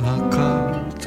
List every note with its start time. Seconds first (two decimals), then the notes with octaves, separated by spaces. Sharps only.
0.12 G3 B3 C4
0.52 B1 D#4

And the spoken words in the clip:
הכת